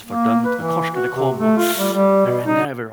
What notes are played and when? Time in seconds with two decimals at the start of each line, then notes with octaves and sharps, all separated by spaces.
0.06 A#3
0.45 B4
0.59 E3
0.94 F#4
1.15 C3
1.38 A3
1.57 F4
1.78 G3
1.93 G3
2.26 B2
2.46 D#4